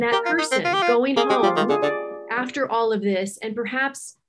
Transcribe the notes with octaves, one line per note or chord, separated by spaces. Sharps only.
G4 A#4
F4
D#4
C4
F4
G4
F4
A#3 G#4
G#3 G4
G3 F4
D#3
D3 G#4
D3 D5